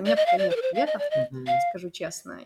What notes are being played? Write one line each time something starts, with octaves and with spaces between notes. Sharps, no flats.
D5
D#5
F5
D5
C5
A#4
C5
F5
D#5
D5
D#5
F5